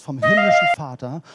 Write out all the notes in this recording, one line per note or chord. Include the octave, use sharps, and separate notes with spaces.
D#5
F5
F5